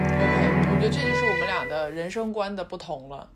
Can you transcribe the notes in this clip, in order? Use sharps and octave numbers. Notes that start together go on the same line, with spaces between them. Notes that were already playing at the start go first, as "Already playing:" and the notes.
Already playing: E2 D3 F#3
B4
B4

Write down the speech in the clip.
OK，我觉得这就是我们俩的人生观的不同了。